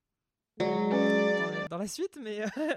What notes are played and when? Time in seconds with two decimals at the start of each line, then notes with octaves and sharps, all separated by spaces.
0.60 F#3 G#3 D5
0.92 C#4 B4 D5